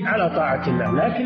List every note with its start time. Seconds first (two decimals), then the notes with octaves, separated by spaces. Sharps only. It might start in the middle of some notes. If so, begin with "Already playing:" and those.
Already playing: A#3
0.12 F2
0.31 D4
0.49 F2
0.68 F3
0.86 F2 D6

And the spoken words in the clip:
على طاعة الله لكن